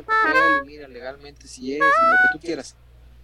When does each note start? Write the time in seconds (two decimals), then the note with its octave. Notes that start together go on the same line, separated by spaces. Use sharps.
0.09 A4
0.25 D#4
0.33 C5
0.40 C#5
1.81 C#5
1.96 E5
2.12 F#5